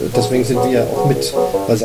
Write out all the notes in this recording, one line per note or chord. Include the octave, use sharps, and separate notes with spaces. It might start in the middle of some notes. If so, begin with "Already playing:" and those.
C#3 F#3 B3
C#2
C#3 F#3 B3
C#2
C#3 F#3 B3
C#2
C#3 F#3 B3
G2